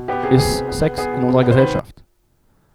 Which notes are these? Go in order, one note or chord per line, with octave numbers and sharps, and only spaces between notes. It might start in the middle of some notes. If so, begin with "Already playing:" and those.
Already playing: B2
B3 G4
C3 G#4
B3 G#4
C3
B3
B3
B3 G#4
B2
C3
B3
C5
D#3 B4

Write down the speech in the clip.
ist Sex in unserer Gesellschaft?